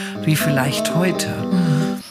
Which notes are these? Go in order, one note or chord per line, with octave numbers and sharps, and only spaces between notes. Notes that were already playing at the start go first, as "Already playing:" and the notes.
Already playing: G3
G#2
E2 A3
D#3
G#3
A3
C3
G#3
G#3
D#3 G3
E2
G3
E2
G3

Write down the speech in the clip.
wie vielleicht heute.